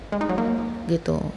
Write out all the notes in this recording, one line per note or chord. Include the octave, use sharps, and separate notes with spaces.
G#3
D#4
F#3
A#3